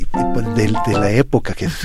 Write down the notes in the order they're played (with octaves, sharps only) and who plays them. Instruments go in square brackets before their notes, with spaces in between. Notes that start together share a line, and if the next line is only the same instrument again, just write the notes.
[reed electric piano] F#3 C4 F4 [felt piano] F5 A5
[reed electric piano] A#3
[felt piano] F5 A5 C6
[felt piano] F1 E6 E7 [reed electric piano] B4 D5 F#5